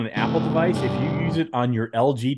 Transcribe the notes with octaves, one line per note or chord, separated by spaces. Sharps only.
C3 E3 A3 C4
F2 C3 G3 D4 G4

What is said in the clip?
an apple device if you use it on your lg